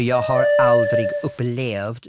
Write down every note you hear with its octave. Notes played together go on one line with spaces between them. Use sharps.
D#5
D#5
D5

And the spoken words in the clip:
jag har aldrig upplevt